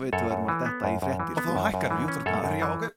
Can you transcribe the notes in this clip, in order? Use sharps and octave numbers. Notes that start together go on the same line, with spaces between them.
F#2 A4 C#5
F#2
E3
B3
F#2
F#2
E3
B3
F#2
F#2
E3
C#4
F#2 A4 C#5
F#2
E3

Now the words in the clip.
veitum við erum að detta í fréttir og þá hækkar við í útvarpinu, Já. ok,